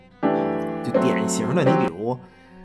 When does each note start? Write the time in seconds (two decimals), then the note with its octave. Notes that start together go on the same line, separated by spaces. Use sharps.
0.23 E3 A3 D4 G4
0.94 F#3 A3 C4
1.66 F#3 C4 G4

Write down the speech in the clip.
啊，就典型的，你比如